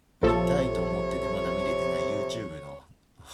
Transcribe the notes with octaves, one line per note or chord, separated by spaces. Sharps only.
A#1 C3 F3 A4 C#5